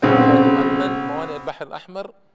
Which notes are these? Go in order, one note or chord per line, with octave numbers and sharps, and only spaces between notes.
B1 C#3 C4